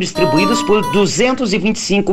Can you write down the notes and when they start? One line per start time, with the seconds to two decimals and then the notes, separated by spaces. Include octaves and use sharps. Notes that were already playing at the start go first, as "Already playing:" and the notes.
0.15 D#4
0.37 D4
0.52 B5
0.83 B4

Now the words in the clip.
distribuídos por 225